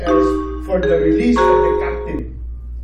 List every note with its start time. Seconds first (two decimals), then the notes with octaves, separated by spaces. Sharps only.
0.07 D#4 G4 C#6
0.83 G#4
1.36 F#4 G#4 C5 A#5 C#6